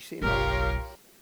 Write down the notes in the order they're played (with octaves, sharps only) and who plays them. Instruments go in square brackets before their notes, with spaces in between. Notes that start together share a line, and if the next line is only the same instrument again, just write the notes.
[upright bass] F#1 B1 [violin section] F4 G4 C#5 [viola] A#4